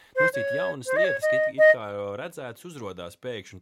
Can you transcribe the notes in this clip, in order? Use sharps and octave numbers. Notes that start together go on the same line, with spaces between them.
C5
C#5
C5
D#5
C#5
D#5
D#5